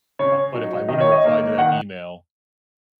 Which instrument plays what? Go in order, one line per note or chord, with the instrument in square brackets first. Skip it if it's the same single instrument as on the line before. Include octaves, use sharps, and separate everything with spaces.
[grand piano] C#3 [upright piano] C#5
[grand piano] F#3 D#4
[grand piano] D#3 [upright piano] D#5
[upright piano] C#5
D#5
[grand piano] A#3 D#4 A#4
[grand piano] D#3 [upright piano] F#5